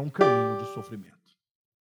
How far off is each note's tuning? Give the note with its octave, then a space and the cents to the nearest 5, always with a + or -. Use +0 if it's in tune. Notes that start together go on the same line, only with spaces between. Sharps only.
G4 +0 D5 -20